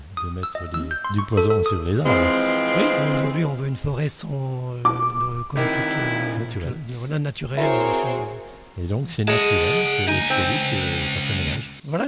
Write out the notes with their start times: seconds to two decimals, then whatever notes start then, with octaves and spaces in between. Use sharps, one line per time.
0.17 D#6
0.43 E6
0.55 D#5
0.74 E6
0.91 G6
1.04 C6
1.18 C#6
1.37 A4
1.50 A4
1.66 D#6
2.06 E3 F3 G#3 C4
4.85 D6
5.57 C3 D#3 E3 E4
7.57 C4 E4 F#4 G#4 A#4 C5 C#5
9.28 G#3 F#5 A5
10.07 C#2 D#4 G#5
10.30 C4